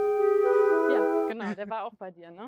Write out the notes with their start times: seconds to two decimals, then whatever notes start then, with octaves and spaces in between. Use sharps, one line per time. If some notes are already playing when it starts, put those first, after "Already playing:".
Already playing: G#4 G5
0.17 G4
0.43 B4
0.68 E4
0.94 G5